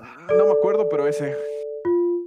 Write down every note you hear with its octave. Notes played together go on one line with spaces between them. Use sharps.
A4 D5
F4